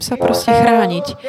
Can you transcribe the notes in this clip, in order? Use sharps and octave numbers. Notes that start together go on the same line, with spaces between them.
F2
A#3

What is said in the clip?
sa proste chrániť.